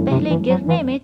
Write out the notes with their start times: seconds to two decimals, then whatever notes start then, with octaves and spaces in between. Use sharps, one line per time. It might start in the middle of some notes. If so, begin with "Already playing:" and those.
Already playing: G1 F#2 E3 A3 E4
0.11 C3
0.30 E3
0.49 F#3
0.69 E3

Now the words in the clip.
پہلے گرنے میں